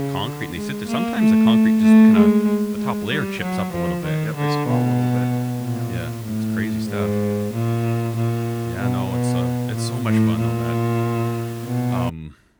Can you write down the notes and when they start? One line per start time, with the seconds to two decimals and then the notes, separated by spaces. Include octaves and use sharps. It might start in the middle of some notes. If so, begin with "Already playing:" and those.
Already playing: C#3
0.23 D3
0.55 G#3
0.87 A#3
1.18 A3
1.82 A3
2.14 G#3
2.78 G#3
3.09 G3
3.40 F#3
3.72 F3
4.03 D#3
4.36 D3
4.68 B2
5.62 A#2
6.25 A2
6.88 G#2
7.53 A#2
8.16 A#2
8.80 B2
9.11 B2
9.74 A#2
10.06 A2
10.37 A#2
11.65 B2